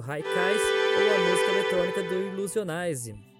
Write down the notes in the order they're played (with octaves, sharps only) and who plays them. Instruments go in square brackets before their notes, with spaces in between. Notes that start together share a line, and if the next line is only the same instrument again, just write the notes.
[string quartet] G4 A4 B4